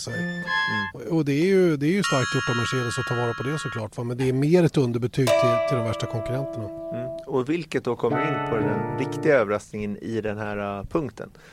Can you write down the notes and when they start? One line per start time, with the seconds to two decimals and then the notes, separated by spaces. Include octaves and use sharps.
0.11 F3 A6
0.45 A5 C6 G#6
2.04 C#6 E6 F6 A#6 F7
2.22 G#6
5.27 E4 D5
8.10 C#3 D4 A4 D#5 E5 F#5
8.58 A#2 D3 D4 A#4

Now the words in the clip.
sig. Mm. Och det är, ju, det är ju starkt gjort av Mercedes att ta vara på det såklart. Va? Men det är mer ett underbetyg till, till de värsta konkurrenterna. Mm. Och vilket då kommer in på den riktiga överraskningen i den här uh, punkten.